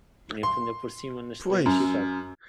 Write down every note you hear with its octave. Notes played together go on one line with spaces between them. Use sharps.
C6
F#2